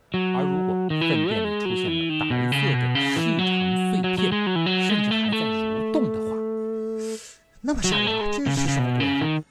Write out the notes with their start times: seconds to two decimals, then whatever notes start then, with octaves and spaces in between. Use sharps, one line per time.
0.14 F#3
0.90 D#3
1.01 E3
1.15 D#3
1.30 A3
1.44 G#3
1.65 F#3
1.88 E3
2.09 D#3
2.31 B2
2.52 C#3
2.74 B2
2.95 C#3
3.16 E3
3.39 F#3
4.04 F#3
4.18 F#3
4.32 G#3
4.47 F#3
4.56 E3
4.66 F#3
4.89 G#3
5.11 A3
5.28 G#3
5.32 A3
7.84 F#3
7.92 G#3
8.07 A3
8.21 G#3
8.47 C#3
8.57 C#3
8.68 C#3
8.79 B2
9.00 C#3
9.21 D#3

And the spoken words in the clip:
而如果粪便里出现了白色的细长碎片，甚至还在蠕动的话，那么吓人啊！这是什么鬼啊？